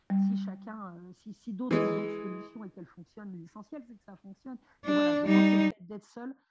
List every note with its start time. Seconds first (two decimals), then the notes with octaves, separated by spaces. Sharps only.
0.10 G3
1.71 E3 G#3
4.85 D4
5.26 G3 D#4